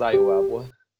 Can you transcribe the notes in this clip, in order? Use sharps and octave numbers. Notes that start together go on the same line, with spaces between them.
G4